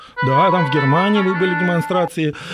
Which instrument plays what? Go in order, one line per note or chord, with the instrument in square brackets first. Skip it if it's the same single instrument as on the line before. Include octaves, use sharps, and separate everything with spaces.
[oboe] B4 [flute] B5
[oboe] C#5
[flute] B5
A5
[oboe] B4
[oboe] A4 [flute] B5
[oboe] A4 [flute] A5
[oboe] C#4 [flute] A5
[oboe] D4 [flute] A5
[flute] A5
G#5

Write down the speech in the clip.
да, там в Германии были демонстрации,